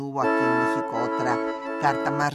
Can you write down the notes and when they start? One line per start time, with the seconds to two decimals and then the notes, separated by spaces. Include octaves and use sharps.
0.23 C#4 E4 A4 A5
0.93 C#4 E4 A4 B5
1.12 B5
1.30 C#6
1.47 B5
1.61 B5
1.65 C#4 E4 A4 A5
1.89 B5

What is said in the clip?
hubo aquí en México otra carta más